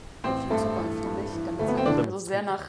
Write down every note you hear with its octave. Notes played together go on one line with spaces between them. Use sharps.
A1 C4 C5
G2 A3 A4
E3
G2
E3
D2 A3
B3
C4
D3 E3 D4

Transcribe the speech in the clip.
Mit viel Zucker und viel Milch, damit es halt nicht Damit's mehr so sehr nach